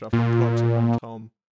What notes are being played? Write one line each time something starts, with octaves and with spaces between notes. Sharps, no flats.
A#2